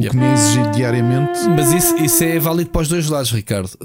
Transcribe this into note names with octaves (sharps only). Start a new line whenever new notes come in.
D4
F4